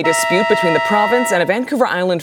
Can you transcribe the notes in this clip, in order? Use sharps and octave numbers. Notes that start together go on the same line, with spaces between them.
E5 A#5